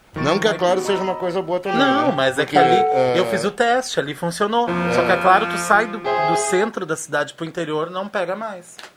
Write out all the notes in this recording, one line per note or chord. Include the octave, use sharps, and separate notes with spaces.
D#3 F3 F4 C#6 A6 D7
B3 F#4 G4
D#5 A#5 B5 E6
G4
A4 F#5
F2 F3 A#3 C5
G#4 C5 E5 G5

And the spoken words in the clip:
Não que a Claro seja uma coisa boa também. Não, né? mas é Porque, que ali é, eu fiz o teste, ali funcionou. Só é. que é claro, tu sai do, do centro da cidade pro interior, não pega mais.